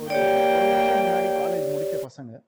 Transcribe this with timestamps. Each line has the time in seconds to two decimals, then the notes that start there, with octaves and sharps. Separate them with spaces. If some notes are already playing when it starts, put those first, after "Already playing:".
0.10 A#3 G4 C#5 D5 G5